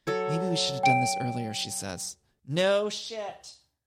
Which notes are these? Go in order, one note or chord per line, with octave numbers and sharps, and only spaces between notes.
F#3 A4 C#5
G5 D7